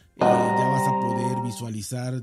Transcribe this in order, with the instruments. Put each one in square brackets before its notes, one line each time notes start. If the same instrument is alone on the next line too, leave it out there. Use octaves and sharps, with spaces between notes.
[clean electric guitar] G3 [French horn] C4 [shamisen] F#4 D#5 [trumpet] A#5